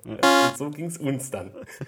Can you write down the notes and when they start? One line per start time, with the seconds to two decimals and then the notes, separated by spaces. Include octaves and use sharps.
0.23 C#4 F4